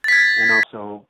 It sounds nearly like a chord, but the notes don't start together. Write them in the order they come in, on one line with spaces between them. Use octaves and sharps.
A6 B6 G#6